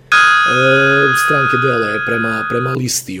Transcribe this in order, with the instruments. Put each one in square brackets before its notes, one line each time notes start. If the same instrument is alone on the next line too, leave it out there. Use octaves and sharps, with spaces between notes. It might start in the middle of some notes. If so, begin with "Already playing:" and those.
[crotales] D#6 F6 F#6 G#6 D#7